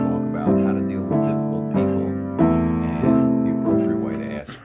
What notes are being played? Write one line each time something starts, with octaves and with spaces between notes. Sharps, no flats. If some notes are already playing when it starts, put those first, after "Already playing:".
Already playing: C3 A3 D4
G2 G3 C4 E4
D3 A3 E4
G2 G3 C4
E2 E3 A3 E4
C3 A3 C4 E4
A2 G3 E4